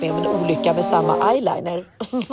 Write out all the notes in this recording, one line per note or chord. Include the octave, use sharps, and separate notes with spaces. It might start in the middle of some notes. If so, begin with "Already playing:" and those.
Already playing: C#4
G#3
G#3 D#5
G3
G3 A#3
G3
G#4
F3